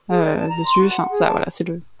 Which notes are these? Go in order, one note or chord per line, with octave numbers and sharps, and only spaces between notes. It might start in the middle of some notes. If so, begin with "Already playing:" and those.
G#4
D5
A5
A#5
C6
F#4
F#5
G#4
A5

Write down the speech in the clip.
euh, dessus, enfin, ça, voilà, c'est le,